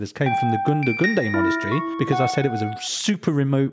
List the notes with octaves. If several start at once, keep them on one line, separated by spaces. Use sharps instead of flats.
G5
D7
A#6
E4
C#6
F#5
F#5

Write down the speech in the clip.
has came from the Gunda Gunde monastery because I said it was a super remote